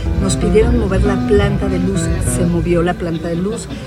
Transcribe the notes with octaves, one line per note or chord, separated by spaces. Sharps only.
E2
C3
F3
C3
C#2
A#1
B3
C#3
C4
E3
F#1
B2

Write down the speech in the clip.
Nos pidieron mover la planta de luz, se movió la planta de luz